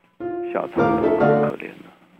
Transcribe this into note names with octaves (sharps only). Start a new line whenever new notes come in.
F4
D#2 A2 D#3 A#4 F5 D6
F3 C#4 D#4 A4 E5
D3 A3 F#4 D5 D#5 F5